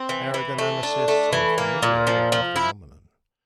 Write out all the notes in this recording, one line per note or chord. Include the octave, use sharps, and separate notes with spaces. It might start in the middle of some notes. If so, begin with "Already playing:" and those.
Already playing: C4
E3
E3
A3
D4
A3
E3
A#3
A#2
F3
F3
E4